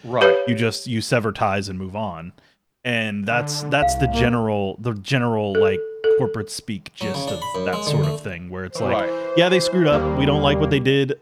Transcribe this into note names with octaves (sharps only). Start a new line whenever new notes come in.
G4 B4 C#5 F5
D3
C2 F5
A#3
A4
A4
F#3
C#3
D4
B5
F#2
G#3
D3
A3
E3 C5
D#2 G3 A#3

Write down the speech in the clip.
right You just you sever ties and move on, and that's that's the general the general like corporate speak gist of that sort of thing, where it's like, right yeah, they screwed up. We don't like what they did.